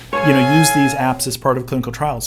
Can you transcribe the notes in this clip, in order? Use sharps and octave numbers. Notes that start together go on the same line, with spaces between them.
A4 C#5 F5 G#5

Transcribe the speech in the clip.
you know use these apps as part of clinical trials.